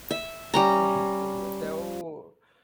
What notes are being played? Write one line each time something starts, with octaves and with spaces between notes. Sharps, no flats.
E5
G3 C#4 A#5